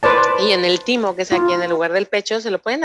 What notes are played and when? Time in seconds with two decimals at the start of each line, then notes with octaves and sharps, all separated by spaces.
0.03 B4 C5 D5 A5
1.32 F4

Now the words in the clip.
y en el timo, que es aquí en el lugar del pecho, se lo pueden